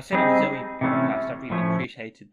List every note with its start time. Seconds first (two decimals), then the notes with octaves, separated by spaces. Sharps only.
0.13 G3 C4 D#4 G#4
0.81 C3 E3 A3 C#4
1.50 A2 F3 A3 C#4